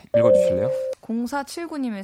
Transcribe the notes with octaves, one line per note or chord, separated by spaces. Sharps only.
D5
C5